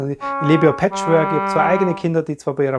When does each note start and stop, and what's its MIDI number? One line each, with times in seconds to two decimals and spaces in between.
0.22 0.81 61
0.92 2.05 55